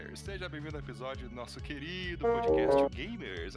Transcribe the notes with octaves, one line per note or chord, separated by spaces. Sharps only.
A#3
D#2
C#3